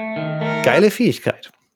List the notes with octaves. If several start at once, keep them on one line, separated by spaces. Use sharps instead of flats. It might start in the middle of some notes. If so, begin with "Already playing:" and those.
Already playing: A3
D#3
A3 A#4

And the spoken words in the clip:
Geile Fähigkeit.